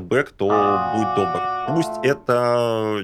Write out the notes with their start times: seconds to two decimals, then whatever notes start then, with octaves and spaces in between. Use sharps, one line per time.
0.49 A#2 F#4 D#6
1.01 D6
1.65 A3 F4